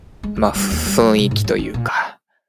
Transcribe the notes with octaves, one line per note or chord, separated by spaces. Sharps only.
G#3
D2
G3
D#2
G3
F#3
C3
G#2
F#3
D#3
A#2